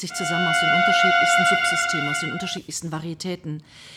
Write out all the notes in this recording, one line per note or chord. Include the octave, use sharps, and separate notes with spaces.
F5 F#5